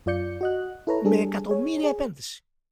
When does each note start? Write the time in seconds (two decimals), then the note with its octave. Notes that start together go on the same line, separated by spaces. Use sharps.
0.06 F#2 F4 D5 G6 C#7
0.41 F#4 D#5 F#6
0.87 E4 A4 B4 C#5 A#5
1.04 G3 D4 G#4 A4
1.49 G#4 C#5
1.83 G#4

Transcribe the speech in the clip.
με εκατομμύρια επένδυση.